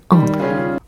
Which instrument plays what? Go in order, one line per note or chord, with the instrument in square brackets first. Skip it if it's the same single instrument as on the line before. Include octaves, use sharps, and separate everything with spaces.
[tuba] D#3 [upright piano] G3
[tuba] C#3 [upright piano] C#4 F4 G#4